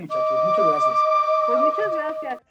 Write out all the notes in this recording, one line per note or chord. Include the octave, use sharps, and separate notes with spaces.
D#5 D6